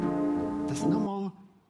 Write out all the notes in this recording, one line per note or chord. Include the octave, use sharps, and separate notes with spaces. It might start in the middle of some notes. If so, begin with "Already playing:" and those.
Already playing: F2 D3 F3 G#3
F2
D3 F3 G#3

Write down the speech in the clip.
Das nochmal